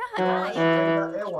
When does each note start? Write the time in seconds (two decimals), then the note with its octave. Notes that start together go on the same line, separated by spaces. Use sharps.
0.18 F#3
0.56 E3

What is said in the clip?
Eu Ah, acho eu que ainda, tá eu bom.